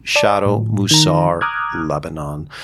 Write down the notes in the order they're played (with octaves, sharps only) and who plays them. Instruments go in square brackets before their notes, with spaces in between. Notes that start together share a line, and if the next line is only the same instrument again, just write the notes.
[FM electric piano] D5 A5 D6
A2
D#3 A#5
A#5 D6 D#6 F6 F#6 G#6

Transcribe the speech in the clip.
Château Musar Lebanon.